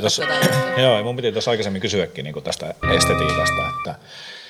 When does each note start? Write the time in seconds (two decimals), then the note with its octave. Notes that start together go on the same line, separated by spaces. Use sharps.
0.22 C4 F#4 D#5
2.83 E2 C3 D#5 D6 D#6 A#6